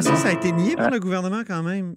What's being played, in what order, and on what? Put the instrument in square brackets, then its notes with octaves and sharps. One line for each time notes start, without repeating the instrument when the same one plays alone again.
[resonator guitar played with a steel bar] A2 C#3 F3 E4